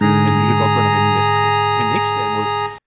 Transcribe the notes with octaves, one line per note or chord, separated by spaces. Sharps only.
G#2 D3 G#4 A#5